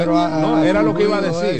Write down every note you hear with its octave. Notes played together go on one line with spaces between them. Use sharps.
D#4
D#4
D#4
C4